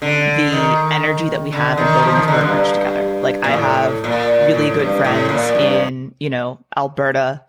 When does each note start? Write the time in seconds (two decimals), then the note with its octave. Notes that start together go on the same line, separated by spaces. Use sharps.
0.02 D3
0.52 D#3
1.53 D3
1.77 D#3
2.03 F3
2.15 D#3
2.28 D3
2.41 G2
3.44 A#2
3.53 A2
4.04 A#2
4.54 A2
4.79 G2
5.04 A2
5.29 A#2
5.55 G2